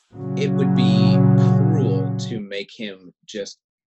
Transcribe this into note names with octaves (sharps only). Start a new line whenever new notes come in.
A#2 C#3 F#3